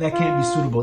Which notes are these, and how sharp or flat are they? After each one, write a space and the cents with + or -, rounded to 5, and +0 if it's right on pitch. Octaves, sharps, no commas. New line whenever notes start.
F4 -5